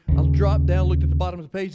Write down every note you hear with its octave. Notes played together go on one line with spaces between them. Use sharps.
D#2 C#3